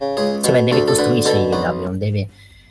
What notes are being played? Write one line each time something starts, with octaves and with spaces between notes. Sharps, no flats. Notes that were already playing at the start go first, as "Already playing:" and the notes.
Already playing: C#3
C#2 G#4
B2
D2 A4
A4
D3 B4
B2 A4
B1 F#4